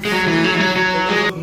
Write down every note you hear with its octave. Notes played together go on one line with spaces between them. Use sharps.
G#3
F#3
E3
F#3
E3
F#3
F#3
G#3